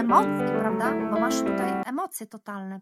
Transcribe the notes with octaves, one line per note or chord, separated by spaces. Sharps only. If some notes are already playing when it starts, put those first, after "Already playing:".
G3
D3
B3
A3
F#3
E4
A3
E4
C4
G3
F#4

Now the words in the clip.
Emocji, i... prawda? Bo masz tutaj emocje totalne.